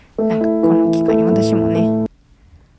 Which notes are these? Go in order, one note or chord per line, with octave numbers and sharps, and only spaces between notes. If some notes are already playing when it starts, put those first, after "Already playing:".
A3
E4
E3
E3
A3
A2
E4
A3